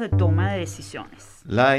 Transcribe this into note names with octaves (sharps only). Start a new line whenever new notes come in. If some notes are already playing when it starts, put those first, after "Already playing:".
G2